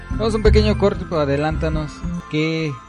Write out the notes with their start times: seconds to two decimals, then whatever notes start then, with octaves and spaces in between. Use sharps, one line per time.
0.11 E1 C4
0.46 D2 B2
0.94 E2
1.51 C#2 D3
1.74 C4
2.03 F3